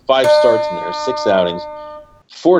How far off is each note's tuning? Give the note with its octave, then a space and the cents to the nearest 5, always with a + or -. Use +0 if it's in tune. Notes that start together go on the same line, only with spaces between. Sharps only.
D4 +45